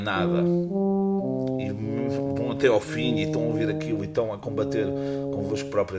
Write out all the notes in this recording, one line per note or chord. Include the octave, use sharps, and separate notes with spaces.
F3
G3
C3
C#3
D#3
C#3